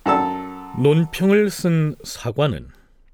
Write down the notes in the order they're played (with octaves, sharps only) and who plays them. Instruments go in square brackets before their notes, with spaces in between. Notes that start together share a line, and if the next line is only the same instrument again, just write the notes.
[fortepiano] F#2 A4 A5 E6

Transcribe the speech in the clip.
논평을 쓴 사관은